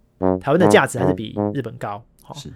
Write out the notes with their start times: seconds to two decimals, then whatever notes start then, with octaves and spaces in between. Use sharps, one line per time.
0.21 F#2
0.60 G#2
0.98 F#2
1.36 G#2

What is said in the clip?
台湾的价值还是比日本高，好。